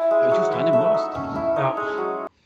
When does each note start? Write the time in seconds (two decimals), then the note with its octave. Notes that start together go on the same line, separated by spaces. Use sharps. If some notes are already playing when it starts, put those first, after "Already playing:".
Already playing: E4 G#5
0.11 G#3
0.31 F#3 F#5
0.53 E4
0.73 A3 E5
0.94 D#4
1.15 C#4
1.36 E4
1.56 D#4 C#5
1.77 G#3
1.98 F#3